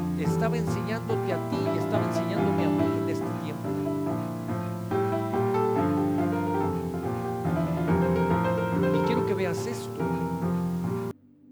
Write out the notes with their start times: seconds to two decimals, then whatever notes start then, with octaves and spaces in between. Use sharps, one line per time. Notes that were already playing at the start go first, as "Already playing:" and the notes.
Already playing: F2 D3 F3
0.24 E2 E3 G3 A4
0.67 A#2 F3
1.09 A#2 G3 G4
1.31 E4
1.52 A2 E3 G3 D4
1.66 E4
1.80 F4
1.94 A#2 F3 E4
2.15 E4
2.36 G2 E3 G3 F4
2.58 D4
2.78 A2 G3 E4
3.21 A#2 F3
3.64 G2 D3 G3 D4
3.85 E4
4.06 A#2 F3 E4
4.48 A2 F3
4.91 A2 G3 G4
5.12 E4
5.33 A#2 G3 G4
5.54 A4
5.76 G2 D3 F3 A4
5.97 G4
6.18 G2 F3 F4
6.32 A#4
6.47 A#4
6.54 G4
6.60 F2 C3 E3 A4
6.94 F4
7.03 A#2 F3 G4
7.24 G4
7.45 E2 D3 F3 F4
7.56 E4
7.67 D4
7.77 F4
7.88 F2 C3 E3 G3 A#4
8.02 C5
8.16 A#4
8.30 A2 F3 A#4
8.44 C5
8.58 A#4
8.72 F2 D3 G3
8.83 C5
8.94 A#4
9.04 A4
9.15 A2 G3
9.57 A#2 G3
10.00 F2 C3 E3 G3 A#4
10.20 A#4
10.42 F2 C3 F3
10.84 A#2 G3